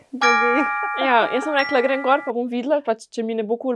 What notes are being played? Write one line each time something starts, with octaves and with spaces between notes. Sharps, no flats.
G#5 D6 F6 G#6 A#6 D7
B6